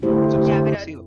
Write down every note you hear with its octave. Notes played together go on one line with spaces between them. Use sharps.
D3 A3 E4 G4 C5
D3 A3 E4 G4 C5